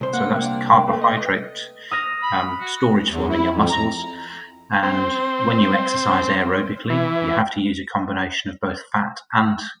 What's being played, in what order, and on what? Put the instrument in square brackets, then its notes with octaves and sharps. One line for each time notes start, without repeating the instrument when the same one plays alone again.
[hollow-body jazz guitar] C2 C5
[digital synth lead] A#3 [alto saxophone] F#5
[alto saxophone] D4 [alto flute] G5
[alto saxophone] A3
[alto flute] B4 [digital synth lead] D#5
[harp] D#6 F6 A#6
[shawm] B5
F#4
[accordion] E2
E4
F2
A#5
[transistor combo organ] C4
E3